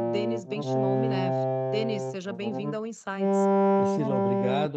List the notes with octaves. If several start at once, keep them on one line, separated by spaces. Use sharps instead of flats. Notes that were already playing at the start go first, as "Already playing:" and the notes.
Already playing: A#2
C3
D3
C3
A#2
A#2
C3
D3
G3
A3
G3